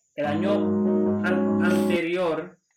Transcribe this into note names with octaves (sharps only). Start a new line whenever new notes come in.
G#2
F#3 A#3 D#4
G#2
F#3 A#3 D#4
G#2
F#3 C#4
G#2
F#3 C#4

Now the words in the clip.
el año an- anterior